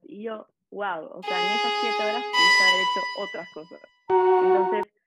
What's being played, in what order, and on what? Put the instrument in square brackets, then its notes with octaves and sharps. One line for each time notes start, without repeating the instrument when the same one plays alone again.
[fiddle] G#4
B5
[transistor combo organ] F#4 [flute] A#5